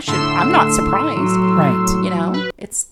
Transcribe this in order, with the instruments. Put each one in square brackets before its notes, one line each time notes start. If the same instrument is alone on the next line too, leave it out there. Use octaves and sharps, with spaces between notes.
[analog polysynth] A2 C6 E6 [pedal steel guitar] D3
[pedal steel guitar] F#3
[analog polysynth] B4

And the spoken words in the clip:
shouldn't I'm not surprised right. you know it's